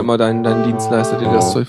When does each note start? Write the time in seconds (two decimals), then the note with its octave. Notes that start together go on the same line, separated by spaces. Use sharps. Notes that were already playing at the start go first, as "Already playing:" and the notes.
0.19 A2
0.44 A3 G4
0.70 A2
0.95 A3 G4
1.21 A2